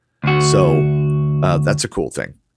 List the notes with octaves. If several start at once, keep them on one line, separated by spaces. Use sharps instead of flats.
D2 F#4